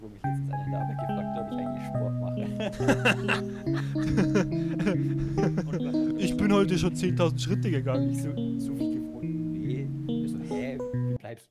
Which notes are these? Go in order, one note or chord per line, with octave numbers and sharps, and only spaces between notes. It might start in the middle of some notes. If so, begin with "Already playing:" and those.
C#3 G5
G#5
C#3
G5
E5
G#3 G5
E5
B3
E5
B2 D#5
G#3
B2 G4
G#3
C#3 E4
D#4
C#3
D#4
E3 E4
C#3
D#3 G4
B3
D#4
B3
D#3
B2
B2
B2 C#4
A#3
A#3 D#4
E3
C#3
A#3
B3 G#4
B4
B2